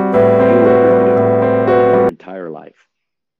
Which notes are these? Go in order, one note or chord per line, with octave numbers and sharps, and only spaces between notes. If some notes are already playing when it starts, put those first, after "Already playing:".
Already playing: G3 C4 F#4
A2 B4
C4
F#4
G3
A2
C4
F#4 B4 C5
G3